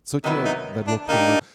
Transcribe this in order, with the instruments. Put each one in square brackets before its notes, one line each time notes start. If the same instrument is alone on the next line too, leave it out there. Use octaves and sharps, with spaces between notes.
[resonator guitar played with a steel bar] C3 D#3 F#3 B3 E4 [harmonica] D#4
[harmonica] D#4
D4
[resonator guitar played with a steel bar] A#3 D4 G4 [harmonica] D#4